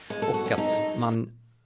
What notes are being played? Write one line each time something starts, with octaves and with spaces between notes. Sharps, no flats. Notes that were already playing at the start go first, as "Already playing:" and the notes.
G#3
A4
F#4
C#4
D#4